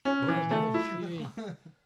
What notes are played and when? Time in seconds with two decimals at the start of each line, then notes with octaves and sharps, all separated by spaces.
0.05 C#4
0.28 E3
0.51 A3
0.74 E4